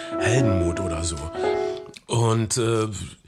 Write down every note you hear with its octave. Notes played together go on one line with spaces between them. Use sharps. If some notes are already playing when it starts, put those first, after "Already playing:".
Already playing: E4
E4
F#4
E4
C#4
E4
E4
F#4
G#4
F#4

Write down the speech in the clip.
Heldenmut oder so. Und äh,